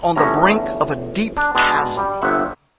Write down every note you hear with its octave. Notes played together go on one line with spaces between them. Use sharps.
G1 E2 A2 C#4 A#5
D4
B2 G#3 D4
G3
G1 C3 E5 F#5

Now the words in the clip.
on the brink of a deep chasm.